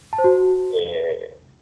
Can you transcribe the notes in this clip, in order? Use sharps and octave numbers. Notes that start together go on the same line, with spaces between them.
A5
C5
F#4